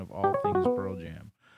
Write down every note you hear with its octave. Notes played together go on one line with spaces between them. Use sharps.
G4
C#5
G#4
F#4
B3